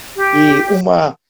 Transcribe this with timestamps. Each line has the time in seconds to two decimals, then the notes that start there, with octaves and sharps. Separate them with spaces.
0.15 G4